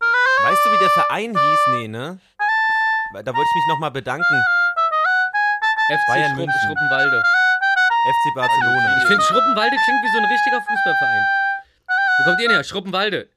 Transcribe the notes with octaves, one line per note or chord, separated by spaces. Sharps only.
A#4
B4
C5
C#5
D5
D5
G#5
A5
A#5
F5
F#5
F5
E5
D#5
F#5
G#5
A5
A5
G#5
G5
F#5
F#5
F5
F5
F#5
G5
F#5
A#5
A5
A#5
F#5
G5
F#5
F5
D#5
E5
G#5
A5
G#5
A5
G#5
G#5
G5
F#5
G5
F#5
F5